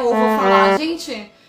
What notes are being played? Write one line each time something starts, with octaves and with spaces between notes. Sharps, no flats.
A3
G3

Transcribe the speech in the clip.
Ou vou falar, gente,